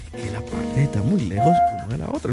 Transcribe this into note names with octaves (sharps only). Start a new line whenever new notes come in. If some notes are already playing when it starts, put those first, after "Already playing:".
A#2 B3
D#3 G#3 A#3
C4 F4 G#4 F5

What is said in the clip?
Que las partes están muy lejos una de la otra.